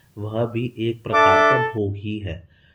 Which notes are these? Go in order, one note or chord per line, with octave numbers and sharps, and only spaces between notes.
D4 A4 E5 D6